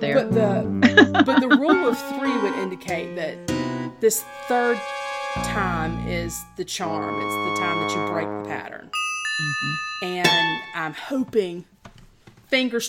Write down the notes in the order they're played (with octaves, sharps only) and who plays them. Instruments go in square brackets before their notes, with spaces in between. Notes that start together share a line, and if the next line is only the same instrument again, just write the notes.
[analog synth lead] A3
[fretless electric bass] B2 F#3
G2
[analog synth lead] D4
A#5
[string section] C#4 [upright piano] A5 F6 C#7
[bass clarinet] C4 [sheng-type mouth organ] A#4 B4 G6 [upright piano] C#6
[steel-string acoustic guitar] F3
C3 B3 D#4 E4 F#4
[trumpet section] C5 C#5 [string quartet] G#5 D6
[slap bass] A#1
[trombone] G#2 [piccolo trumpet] C#6
[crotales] D#6 E7
A6
[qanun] A5 C#6